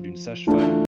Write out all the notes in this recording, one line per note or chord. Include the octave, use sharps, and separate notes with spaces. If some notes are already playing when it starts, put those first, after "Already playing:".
Already playing: F3
E3 A3 D4 F4 A4